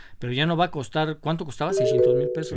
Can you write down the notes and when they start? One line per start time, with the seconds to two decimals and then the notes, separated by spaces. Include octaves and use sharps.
1.70 G4
1.77 D#5
1.84 A4
1.91 F#4
1.98 B4